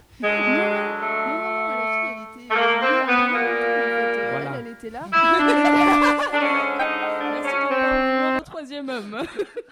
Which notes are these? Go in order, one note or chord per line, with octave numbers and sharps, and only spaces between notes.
D3 F#3 G#3
A3
A3
A#3
C4
B3
A#2 G3 A#3
E4
D4
D4
D3 F3 G#3 C#4
D#4
D4
C#4
C4